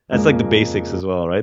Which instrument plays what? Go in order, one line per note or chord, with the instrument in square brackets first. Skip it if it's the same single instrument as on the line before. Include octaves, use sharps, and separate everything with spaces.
[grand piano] F2 C#3 F3 A#3 [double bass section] G#3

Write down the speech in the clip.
That's like the basics as well, right?